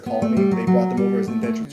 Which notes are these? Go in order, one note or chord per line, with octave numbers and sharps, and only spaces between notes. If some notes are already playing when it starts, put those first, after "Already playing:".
B3
A3
G3
F#3
F#3
G3
A3
A3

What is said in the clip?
colony. They brought them over as indentured mm-hmm.